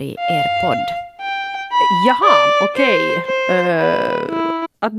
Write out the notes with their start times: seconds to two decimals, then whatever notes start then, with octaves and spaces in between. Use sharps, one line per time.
0.20 F5
1.21 G5
1.73 B5
2.23 D5
2.76 C5
3.26 C5
3.78 B4
4.29 E4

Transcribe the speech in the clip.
i er podd? Jaha, okej. Okay. Uh, att